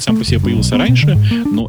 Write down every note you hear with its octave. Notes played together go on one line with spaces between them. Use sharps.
A3
F#1
G2
B1
B3
B2
D3
G#2
A#3
D4